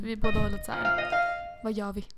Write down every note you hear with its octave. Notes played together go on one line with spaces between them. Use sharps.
D#5
A#2 F3
F5
D#5
F5